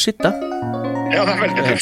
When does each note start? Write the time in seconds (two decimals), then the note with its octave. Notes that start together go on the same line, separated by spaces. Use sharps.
0.20 C#4 D#5
0.31 F5
0.41 F4 D#5
0.51 F#5
0.62 A#2
0.74 C#5
0.84 C#4 C5
0.95 A#5
1.06 C#4
1.26 F#3
1.48 C#4 A#5